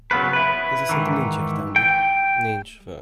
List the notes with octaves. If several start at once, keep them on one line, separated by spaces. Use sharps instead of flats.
C#3 F#3 B3 F4 B4
E4 B4
G#2 D#3 E3
G5